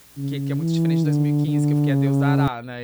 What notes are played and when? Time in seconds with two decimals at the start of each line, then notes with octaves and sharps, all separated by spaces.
0.17 C#3
0.61 E3
1.04 D3
1.47 D3
1.90 C#3